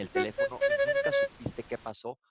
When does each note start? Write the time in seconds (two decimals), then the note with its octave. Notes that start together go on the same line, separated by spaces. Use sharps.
0.15 F#4
0.38 C#5
0.61 C#5
0.70 D5
0.78 C#5
0.86 D5
0.94 C#5
1.03 D5
1.11 C#5